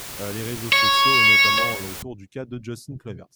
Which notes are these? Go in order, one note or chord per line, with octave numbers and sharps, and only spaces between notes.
C#5